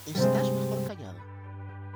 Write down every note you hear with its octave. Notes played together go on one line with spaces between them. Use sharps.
C3 G3 G#3 C4